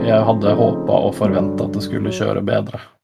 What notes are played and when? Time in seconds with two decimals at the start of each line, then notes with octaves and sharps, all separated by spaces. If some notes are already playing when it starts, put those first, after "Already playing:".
Already playing: C#3 F3 A3 C4 D#4
0.45 C#3 F3 A3 C4 D#4
1.24 G2 D3 F#3
2.04 F#3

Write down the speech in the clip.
Jeg hadde håpa og forventa at det skulle kjøre bedre